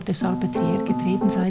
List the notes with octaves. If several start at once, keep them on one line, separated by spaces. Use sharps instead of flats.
B2
A3 C4
B2
A3 C4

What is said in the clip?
des Salpetriere getreten sei,